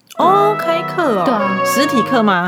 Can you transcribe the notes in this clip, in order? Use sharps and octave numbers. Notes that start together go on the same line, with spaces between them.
D#3 G#3 B3 D#4 E5
D#3 F#3 B3
F#2 E3 B3 D#5
B2 F#3 C#4 C#5
G#2 D#3 A#3 D#4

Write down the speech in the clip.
哦，开课哦，对啊，实体课吗？